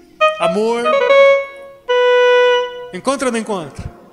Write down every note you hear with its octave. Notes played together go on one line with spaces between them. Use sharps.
D#5
E5
D#5
C#5
B4
C#5
B4